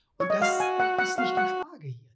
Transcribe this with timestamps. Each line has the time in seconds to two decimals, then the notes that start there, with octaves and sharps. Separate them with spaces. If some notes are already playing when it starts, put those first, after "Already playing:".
0.20 C#5
0.30 D#5
0.41 F#4 F5
0.60 G#5
0.80 F#5
0.99 F#5
1.18 F#4 F5
1.37 F#5